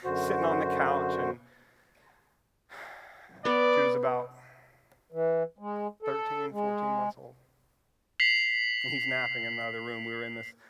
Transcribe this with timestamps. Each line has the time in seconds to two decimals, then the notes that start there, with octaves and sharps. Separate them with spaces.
0.05 F#2 D3 F#4 C5
3.45 B3 B4 D5
5.12 E3
5.59 G#3
6.02 A4
6.52 G#3
8.20 B6 C7 F7 F#7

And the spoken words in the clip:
sitting on the couch, and Judah's about 13, 14 months old. And he's napping in the other room. We were in this